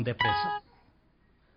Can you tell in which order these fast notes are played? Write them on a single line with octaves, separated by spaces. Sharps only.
B5 G#5 G#4